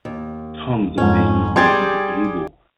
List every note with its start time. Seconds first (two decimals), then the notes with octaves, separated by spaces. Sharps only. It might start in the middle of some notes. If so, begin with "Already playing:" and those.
0.05 D#2
0.98 F2 G#2 C#4
1.56 G3 G4 G#4 C6 G#6 A6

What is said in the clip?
tongues that they weren't even able